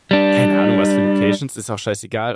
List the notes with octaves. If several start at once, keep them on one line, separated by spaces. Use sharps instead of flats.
G3 D4